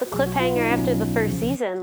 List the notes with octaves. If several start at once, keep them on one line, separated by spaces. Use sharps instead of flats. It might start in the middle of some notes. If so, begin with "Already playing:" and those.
F#4
B1 B2 F#3 G#4
F#4
F4
D#4
B1 B2 F#3 C#4
C#2 C#3 F3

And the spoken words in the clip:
the cliffhanger after the first season.